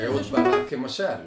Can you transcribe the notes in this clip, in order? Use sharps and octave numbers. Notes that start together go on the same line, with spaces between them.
G#2
B3 E4
F#4
G#4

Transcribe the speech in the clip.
אהוד איזשהו- ברק כמשל.